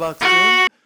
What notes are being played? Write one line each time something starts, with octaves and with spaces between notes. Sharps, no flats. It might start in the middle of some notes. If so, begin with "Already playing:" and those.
F#4